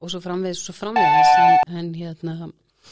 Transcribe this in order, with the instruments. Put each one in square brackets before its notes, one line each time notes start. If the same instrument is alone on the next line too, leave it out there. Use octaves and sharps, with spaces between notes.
[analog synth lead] F#5 [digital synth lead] A5